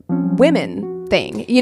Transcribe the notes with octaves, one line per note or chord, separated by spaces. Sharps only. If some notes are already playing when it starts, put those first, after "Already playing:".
F3 C4 C#4
F#4